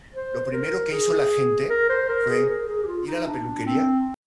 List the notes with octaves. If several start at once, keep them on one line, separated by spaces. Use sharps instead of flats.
C5
C5
A#4
G#4
A#4
C5
A#4
G#4
A#4
G#4
G4
F4
D#4
D4
C4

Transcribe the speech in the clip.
lo primero que hizo la gente fue ir a la peluquería,